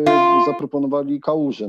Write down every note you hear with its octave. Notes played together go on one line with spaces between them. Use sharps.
F4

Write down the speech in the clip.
zaproponowali Kałużę.